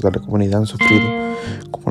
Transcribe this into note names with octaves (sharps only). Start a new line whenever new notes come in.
A#3 C6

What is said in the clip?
de la comunidad han sufrido, como